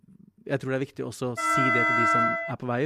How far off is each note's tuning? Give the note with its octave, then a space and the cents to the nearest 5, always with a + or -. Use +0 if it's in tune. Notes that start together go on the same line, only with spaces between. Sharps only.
D#4 +15 E5 +30